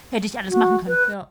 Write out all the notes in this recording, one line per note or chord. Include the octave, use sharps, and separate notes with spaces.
F#4
B4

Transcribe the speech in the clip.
Hätte ich alles machen können. Ja.